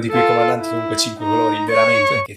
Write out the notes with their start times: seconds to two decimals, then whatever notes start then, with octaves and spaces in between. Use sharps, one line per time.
0.10 F4 A4
0.60 E4
1.20 D#4 A#5
1.71 C#5 C#6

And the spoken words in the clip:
di quei comandanti comunque 5 colori veramente, sì. che